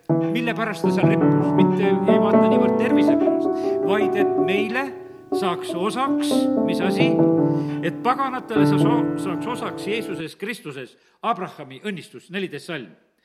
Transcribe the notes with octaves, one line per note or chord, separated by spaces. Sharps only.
E3
F#3
E3
D3
D3
F#3
G3
A3
A3
B3
D4
E4
F#4
E4
F#4
G4
G4
F#4
F#4
F#4
F#4
F#4
E4
D4
C4
A3
G3
E3
E3
D3
D3
E3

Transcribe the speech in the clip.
mille pärast ta seal rippus, mitte ei vaata niivõrd tervise pärast, vaid et meile saaks osaks, mis asi? et paganatele sa so-, saaks osaks Jeesuses Kristuses Abrahami õnnistus, neliteist salm.